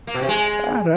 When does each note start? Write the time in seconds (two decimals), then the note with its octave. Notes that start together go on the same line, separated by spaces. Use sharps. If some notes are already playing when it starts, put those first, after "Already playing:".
0.07 A#3
0.14 B2
0.21 C3
0.28 G#3